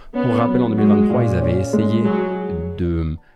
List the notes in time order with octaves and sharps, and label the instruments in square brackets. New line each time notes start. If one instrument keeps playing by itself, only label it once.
[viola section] B3 [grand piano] C#4
[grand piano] F#3
[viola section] G#3 [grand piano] F#4
[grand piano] A#2
C#4
G#3
[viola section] F#3 [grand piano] G#4